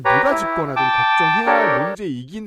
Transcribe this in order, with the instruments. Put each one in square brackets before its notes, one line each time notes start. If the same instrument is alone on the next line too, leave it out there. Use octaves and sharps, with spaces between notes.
[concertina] G4 B4 C#5 A#5
E4
G5 A5 D6
D4 G4 A4 A#4 C#5